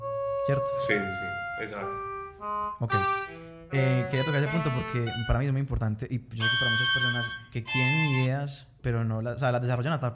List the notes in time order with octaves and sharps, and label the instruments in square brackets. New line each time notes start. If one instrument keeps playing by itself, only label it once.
[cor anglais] C#5
F5
G4
G#3
[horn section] G4
E3
F#3
B4
A3
F#5
[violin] C#6 G6
A5 C6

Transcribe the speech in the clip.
¿Cierto? Sí, sí, sí. Exacto. Ok. Eh, quería tocar ese punto porque para mí es muy importante y yo sé que para muchas personas que tienen ideas pero no las, o sea, las desarrollan a tal